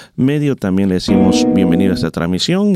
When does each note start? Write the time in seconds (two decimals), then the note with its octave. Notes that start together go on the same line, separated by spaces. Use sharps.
1.08 A#3 B3 D#4 F#4